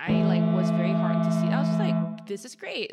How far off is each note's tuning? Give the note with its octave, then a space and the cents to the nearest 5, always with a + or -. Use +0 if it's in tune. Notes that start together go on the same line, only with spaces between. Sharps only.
E3 +25 A3 -25